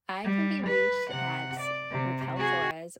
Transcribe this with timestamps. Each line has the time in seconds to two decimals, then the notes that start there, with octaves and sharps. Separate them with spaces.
0.24 G3
0.67 B4
1.10 C3 F#5
1.60 D5
1.91 C3
2.37 F#4 G#4